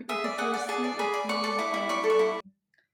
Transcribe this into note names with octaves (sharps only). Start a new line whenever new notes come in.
G#4 E5
D5
G#4 F#5
D5
G#4 A5
D5
G#4 B5
D5
D5 C#6
A4
E4 D6
E4
D5 C#6
A4
C#6
E4